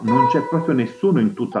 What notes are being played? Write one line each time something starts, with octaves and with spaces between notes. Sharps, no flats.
B4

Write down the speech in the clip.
non c'è proprio nessuno in tutta